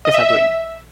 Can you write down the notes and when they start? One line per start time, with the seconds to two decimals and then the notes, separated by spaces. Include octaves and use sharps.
0.05 D#5
0.14 E5